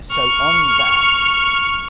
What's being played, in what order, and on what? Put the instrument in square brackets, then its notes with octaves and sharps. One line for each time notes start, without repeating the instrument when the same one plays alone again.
[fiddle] C#6 F6